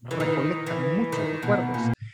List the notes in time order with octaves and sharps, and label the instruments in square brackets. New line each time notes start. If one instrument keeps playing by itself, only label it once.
[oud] E3
D#3
E3
D#3
B2
A#2